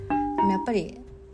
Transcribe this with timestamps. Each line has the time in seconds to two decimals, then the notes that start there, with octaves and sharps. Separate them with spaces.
0.10 D4
0.38 E4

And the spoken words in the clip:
もやっぱり